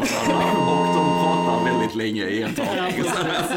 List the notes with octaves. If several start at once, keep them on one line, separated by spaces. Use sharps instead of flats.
F2 G#3 A#5